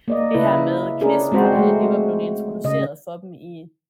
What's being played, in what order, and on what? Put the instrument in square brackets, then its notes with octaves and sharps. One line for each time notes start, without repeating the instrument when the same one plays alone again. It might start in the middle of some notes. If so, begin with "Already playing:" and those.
[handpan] A#3 D5 D#5
C#3 E4 B4
C#4 D4 G#4 A#4
G#3 C4 F#4 C5
G#3 A3
C#3 D#5